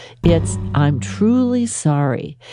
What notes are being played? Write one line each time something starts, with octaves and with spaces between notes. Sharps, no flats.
G2 F#3